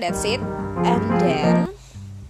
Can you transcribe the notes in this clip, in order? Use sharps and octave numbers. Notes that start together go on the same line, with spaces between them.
D#3 G3
G2
D#3 G3
G2
F3 C4 F4 G#4
G2
F3 C4 F4 G#4
C3
F3 A#3 D#4